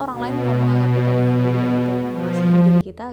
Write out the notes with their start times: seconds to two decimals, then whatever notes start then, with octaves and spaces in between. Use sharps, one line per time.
0.12 B2
2.11 F3